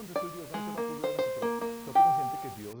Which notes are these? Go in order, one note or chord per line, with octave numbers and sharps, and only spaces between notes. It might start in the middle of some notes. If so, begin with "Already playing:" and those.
D5
G#3
A#3
C5
C5
A#3
A#3
G4